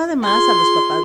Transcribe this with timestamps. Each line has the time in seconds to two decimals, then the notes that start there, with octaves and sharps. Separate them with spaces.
0.24 F4 G#4 C6